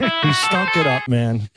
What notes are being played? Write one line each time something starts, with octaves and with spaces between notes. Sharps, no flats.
E4
F#4
A4
C5
A4
G#4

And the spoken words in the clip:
he stunk it up, man.